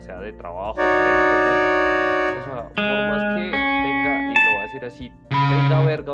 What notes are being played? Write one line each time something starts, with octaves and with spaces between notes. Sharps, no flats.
D#4 F#4 C#5 D5
G#3
C#4
A5
C#3 B5